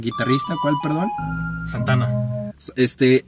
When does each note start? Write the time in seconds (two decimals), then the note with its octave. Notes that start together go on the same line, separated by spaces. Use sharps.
0.11 D6
0.44 B5
0.80 G#5
1.18 A#1 E3 C4 F6
1.77 G#2 B2 G#3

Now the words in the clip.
guitarrista, ¿cuál, perdón? Santana. Este,